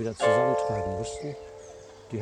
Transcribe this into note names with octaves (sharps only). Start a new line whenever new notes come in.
A4 C5 D5 D#5 F5 G#5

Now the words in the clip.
wieder zusammentreiben mussten, die